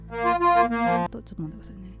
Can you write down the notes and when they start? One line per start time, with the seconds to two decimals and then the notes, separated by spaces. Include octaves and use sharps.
0.11 A#3
0.25 F4
0.40 F4
0.55 A#3
0.70 A#3
0.85 F3